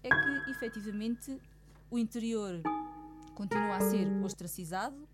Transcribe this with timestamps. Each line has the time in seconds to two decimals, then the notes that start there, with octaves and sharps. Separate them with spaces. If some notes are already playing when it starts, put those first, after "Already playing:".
0.11 G#6
2.65 D#4 G#5 D#6
3.51 G#4 A#4
3.80 G3 A4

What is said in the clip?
é que, efetivamente, o interior continua a ser ostracizado,